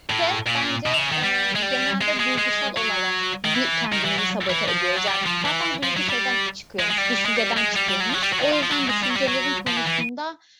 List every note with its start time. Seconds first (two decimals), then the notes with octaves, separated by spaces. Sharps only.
0.10 A2
0.47 A#2
0.86 B2
0.94 D3
0.99 C#3
1.12 D#3
1.23 G3
1.56 G#3
1.62 G3
2.01 G#3
2.20 G#3
2.38 G#3
2.78 F#3
3.45 D#3
3.54 E3
3.92 D#3
4.05 E3
4.18 F#3
4.50 E3
4.68 F3
4.96 F#3
5.07 G3
5.26 F3
5.45 E3
5.83 F3
5.97 F#3
6.09 G3
6.80 G#3
6.90 G#3
6.98 G3
7.26 G#3
7.37 G3
7.57 G#3
7.76 G3
7.89 G3
8.00 F#3
8.09 F3
8.14 F#3
8.23 G3
8.33 F#3
8.39 D3
8.42 D#3
8.53 F3
8.63 F3
8.71 F#3
8.90 G#3
9.03 G3
9.10 F#3
9.15 G3
9.28 F#3
9.67 F3
9.77 E3
9.87 E3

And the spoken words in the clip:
de bence e, genelde duygusal olarak bir kendimizi sabote ediyoruz. Yani zaten duygu şeyden çıkıyormuş, düşünceden çıkıyormuş. O yüzden düşüncelerin konusunda